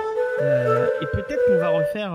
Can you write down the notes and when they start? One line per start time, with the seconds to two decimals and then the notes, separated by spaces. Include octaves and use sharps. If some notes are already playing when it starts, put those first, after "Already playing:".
Already playing: A4
0.16 B4
0.39 D5
0.66 A4
0.77 B4
0.87 C5
1.35 B4
1.58 D5